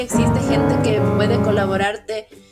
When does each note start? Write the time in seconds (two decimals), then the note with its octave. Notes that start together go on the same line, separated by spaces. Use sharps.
0.10 C2 F2 A2 D#3 A3 A#3
0.43 D2 G#2 D3 D#3 B3 C#4
0.94 F1 F#2 A#2 G3 G#3 C#4